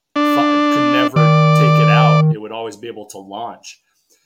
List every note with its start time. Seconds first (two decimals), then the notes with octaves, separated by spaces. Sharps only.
0.16 D4
1.16 D#3 D5